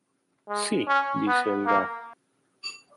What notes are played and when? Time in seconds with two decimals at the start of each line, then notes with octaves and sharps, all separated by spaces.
0.48 G#3
0.88 C#4
1.28 B3
1.66 A#3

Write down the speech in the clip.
Sí, dice el Rab.